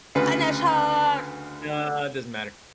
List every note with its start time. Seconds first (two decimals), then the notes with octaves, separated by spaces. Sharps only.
0.15 D2 C#3 B4